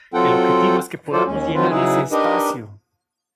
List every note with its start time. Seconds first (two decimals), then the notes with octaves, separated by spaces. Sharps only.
0.14 F#3 C4 F4 A4 F#5 G5
1.13 F#3 F4 A4 C5 D5
1.26 D#2 C#4
1.54 D#3 F3 F#3 C4 F4 B4
1.70 C#3 F#3 D#4 E4 G#4 B4
2.12 D4 D#4 G4 A#4 B4 D#5